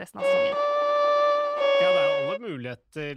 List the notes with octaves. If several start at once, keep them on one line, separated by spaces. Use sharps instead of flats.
C#5
D5
C#5